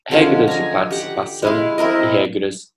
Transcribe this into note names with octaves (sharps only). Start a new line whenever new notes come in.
D3 F3 G#3 C#4
G#5 A#5
G4 F#5
G#3 E4 F5
C4 E4 A#4 D#5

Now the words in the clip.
regras de participação e regras